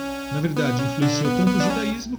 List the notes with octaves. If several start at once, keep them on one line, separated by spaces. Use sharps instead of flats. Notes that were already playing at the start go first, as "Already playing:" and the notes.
Already playing: C#4
B3
C#4
D3 D4
B3
B3
D4
C#4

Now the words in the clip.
na verdade, influenciou tanto o judaísmo